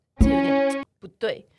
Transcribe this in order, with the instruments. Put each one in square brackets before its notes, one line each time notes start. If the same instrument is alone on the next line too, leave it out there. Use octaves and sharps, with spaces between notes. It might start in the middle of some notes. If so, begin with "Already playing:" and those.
[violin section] C#4 [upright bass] E4